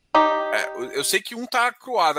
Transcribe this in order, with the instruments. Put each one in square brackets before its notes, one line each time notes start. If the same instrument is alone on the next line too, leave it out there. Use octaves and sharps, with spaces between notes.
[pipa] D#4 G4